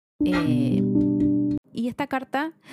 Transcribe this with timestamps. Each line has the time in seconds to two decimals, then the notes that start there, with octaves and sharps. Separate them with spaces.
0.20 D4
0.45 B2
0.71 G3
0.95 D4
1.21 D4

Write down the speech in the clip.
Eh, y esta carta